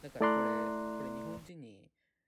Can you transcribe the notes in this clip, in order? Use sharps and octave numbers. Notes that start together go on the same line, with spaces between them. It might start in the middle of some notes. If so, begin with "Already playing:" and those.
A3 E4 D5 A#5 C6 F#6